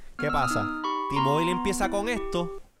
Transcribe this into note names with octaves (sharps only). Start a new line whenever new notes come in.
B3 F6
E6
D#6 F6
D#4
G4 B5 C#6
B3 A#5 C6
B3
E4
G4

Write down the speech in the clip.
¿Qué pasa? T-Mobile empieza con esto